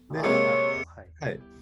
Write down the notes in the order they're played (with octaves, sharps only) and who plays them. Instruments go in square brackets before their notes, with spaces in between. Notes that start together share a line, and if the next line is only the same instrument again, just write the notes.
[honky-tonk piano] C3 G#3 A#3 [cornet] C#5 [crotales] C#7